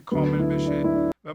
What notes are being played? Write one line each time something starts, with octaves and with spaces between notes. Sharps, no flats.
D2 D3 F#3 B3
E4
D4
E4
D4